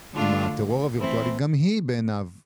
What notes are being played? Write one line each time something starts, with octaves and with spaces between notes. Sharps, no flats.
D3 A3 D4 F4
E3 A3 C4 E4